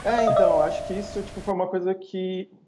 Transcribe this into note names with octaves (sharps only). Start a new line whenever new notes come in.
F5
E5
D#5
D5 E5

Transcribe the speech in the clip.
É, então, acho que isso tipo, foi uma coisa que